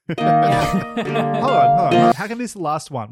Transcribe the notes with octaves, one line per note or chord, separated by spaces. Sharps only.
D#3 A#3 D#5
D5
D#5
D3 G3 A#3
F5
F3 A#3 D#5